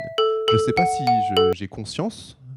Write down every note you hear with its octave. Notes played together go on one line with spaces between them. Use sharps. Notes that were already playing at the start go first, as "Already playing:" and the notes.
Already playing: E5
A4
A4
F#5
F#5
A4